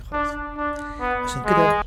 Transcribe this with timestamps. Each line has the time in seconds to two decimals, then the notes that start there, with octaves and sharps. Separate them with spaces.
0.13 D4
0.57 D4
1.00 B3
1.45 G#3